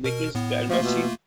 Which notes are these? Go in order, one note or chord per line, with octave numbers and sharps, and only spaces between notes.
B2 A#4 F6
A2 B3
F3 A3 A#3 F4
B2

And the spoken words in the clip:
mereka Serta Al-Masih